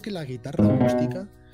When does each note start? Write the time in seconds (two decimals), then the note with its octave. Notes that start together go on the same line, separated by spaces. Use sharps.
0.59 G#2
0.70 C3
0.81 B2